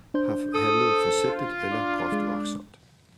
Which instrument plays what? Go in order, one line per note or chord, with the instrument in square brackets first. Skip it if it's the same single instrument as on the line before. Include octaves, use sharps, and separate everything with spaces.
[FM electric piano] D4 C5 G6
[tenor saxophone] A4 [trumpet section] D#6
[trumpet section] F4
[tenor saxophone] D4
[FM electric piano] G#3